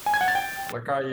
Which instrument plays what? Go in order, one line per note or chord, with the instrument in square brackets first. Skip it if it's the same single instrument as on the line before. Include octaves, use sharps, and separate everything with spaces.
[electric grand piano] G#5
G#6
F#5
A6
G5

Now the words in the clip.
Ela caiu.